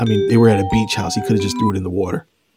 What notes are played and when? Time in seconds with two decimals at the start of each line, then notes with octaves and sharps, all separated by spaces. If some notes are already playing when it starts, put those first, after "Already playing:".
0.06 G4
0.30 A#4
0.45 G5
0.70 A#5
1.00 F#5
1.17 G4
1.40 B3
1.56 B5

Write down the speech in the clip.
I mean, they were at a beach house. He could have just threw it in the water.